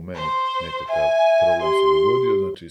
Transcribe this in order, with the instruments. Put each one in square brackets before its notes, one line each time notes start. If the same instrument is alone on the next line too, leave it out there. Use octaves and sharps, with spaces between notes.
[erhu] C5
[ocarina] E5 [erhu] G#5
[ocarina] G4 [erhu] C6